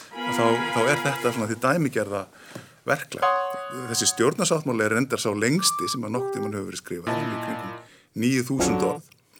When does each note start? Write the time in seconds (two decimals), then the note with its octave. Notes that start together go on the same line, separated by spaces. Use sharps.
0.15 B3 F4 A#4 F5 G#5 B5
3.22 C#5 F#5 C6 D#6
5.59 D6
6.14 G4
7.07 A#2 E4 D#5 A5
8.59 B1 F2 D3 F#3 C#4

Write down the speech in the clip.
að þá, þá er þetta svona því dæmigerða verklag. Þessi stjórnarsáttmáli er endar sá lengsti sem að nokk tíman hefur verið skrifað, hann er í kringum 9000 orð